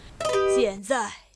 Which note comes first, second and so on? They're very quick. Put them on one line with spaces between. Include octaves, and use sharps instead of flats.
E5 D#5 B4 G4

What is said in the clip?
现在。